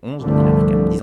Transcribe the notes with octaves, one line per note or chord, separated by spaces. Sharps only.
C2 G2 D3 F3 A3